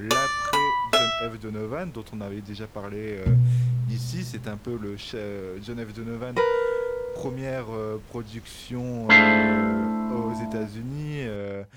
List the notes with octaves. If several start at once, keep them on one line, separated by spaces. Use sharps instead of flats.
D5
B5
E5
B2 G#3
A#4 B4
A3 D4 E4 C5 F5